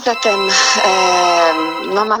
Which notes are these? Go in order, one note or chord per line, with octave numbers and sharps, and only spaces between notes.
C5 G5 B5 C6 E6